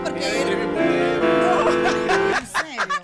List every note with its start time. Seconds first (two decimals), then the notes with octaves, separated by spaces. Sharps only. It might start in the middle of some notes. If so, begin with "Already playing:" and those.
Already playing: G2 F3 C4
0.10 E4
0.32 G2 F3 A#3 D4
0.75 F2 D3 F3 C4 E4
0.98 F4
1.20 F2 E3 A3 E4
1.64 F2 E3 A3
2.08 A2 F3 A3 G4